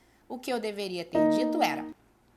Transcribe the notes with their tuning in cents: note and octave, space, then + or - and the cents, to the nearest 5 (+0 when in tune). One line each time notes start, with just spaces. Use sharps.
A#3 +0 D#4 +0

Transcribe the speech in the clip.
O que eu deveria ter dito era: